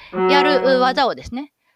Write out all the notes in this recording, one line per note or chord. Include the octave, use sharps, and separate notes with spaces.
F#3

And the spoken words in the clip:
やる技をですね、